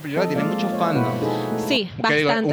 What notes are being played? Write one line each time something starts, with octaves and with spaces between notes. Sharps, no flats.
F3 C4 A4 D#5
G#3 A#3 F4 D5 F5
C5 C#5
B2 E4 F#4 B4 F#5
D#4 F#4 G#4 A4
A3